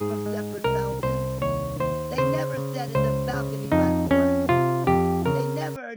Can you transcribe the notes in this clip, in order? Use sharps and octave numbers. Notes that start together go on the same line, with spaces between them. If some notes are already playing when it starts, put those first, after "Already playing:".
Already playing: G#2 G#4
G#3
C2 A#4
C2 C5
D#2 C#5
D#2 C5
C#3 C5
C#3
C#2 C5
C#3
F2 D#4
F2 C#4
C3 F4
F2 G4
C#3 A#4